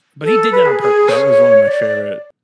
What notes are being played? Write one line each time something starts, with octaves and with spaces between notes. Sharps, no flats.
A4
B4
G#4
G#4
C#5
D5
D5